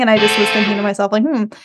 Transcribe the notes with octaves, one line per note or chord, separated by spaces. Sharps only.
F#4 A4 C5